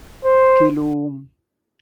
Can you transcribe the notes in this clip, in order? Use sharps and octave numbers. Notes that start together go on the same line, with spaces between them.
C5